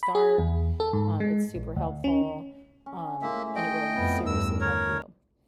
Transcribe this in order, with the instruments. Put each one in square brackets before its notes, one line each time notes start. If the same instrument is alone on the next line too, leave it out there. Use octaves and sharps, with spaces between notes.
[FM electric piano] B5
G#4
E2
A4
G#2
G#3
A#1
D2
C#4
[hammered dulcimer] C#4
[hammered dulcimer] A2 G#3 [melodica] A#3 E5
[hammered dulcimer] A3 [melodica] D#5 G5
[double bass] F2 B3
[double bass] E2 G2 [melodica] E6
[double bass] D3 [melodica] A#4 C#5